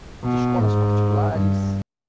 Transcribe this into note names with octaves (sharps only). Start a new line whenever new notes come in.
B2
G#2
G2